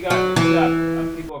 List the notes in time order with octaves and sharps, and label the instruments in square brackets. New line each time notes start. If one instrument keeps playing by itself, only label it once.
[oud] F#3
E3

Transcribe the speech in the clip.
got he got uh, people